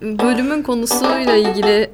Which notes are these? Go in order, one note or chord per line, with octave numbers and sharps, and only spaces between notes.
B3 D4
B3 D4
D4
C#4 E4
E4 G#4
F#4 A4
F#4 A4